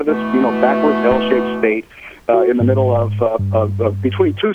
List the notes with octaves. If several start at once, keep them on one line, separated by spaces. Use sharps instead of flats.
B2 E3 A3
F#4
G#2
G2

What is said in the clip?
of this you know backwards L-shaped state uh, in the middle of, uh, of, of between two